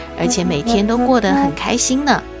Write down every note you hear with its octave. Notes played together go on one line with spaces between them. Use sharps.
B3
B3
A#3
B3
C#4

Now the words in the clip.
而且每天都过得很开心呢。